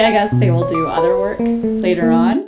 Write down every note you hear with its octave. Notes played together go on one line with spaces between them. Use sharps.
G#5
B2
C#5
D6
B4
A#3
A3
A#3